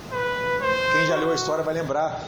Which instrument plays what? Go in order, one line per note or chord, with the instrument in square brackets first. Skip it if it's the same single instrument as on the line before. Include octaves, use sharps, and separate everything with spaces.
[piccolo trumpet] B4
C5
F#4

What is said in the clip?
Quem já leu a história vai lembrar.